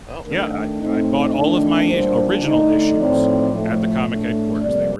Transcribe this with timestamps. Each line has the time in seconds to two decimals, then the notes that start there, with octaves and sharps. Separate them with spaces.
0.23 D#3 A3 D4 A#4
0.79 A2 A3 C4 D#4
1.33 F2 D#3 A3 D4
1.88 A#2 G3 D4 C5
2.42 D3 A3 D#4
2.97 A2 F3 C4 D#4 D5
3.52 A2 F3 A3
4.06 A2 A3 D4
4.61 F2 C3 G3 A#3 D5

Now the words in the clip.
Oh, Yeah, I, I bought all of my is- original issues at the comic headquarters. They were